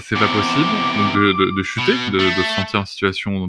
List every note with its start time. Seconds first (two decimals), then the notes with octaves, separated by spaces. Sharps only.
0.15 E2 C3 D6
1.78 B2
2.19 A3